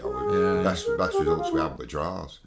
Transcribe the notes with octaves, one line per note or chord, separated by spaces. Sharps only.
G4
G#4
A#4
A#4
G4
G#4
F4
E4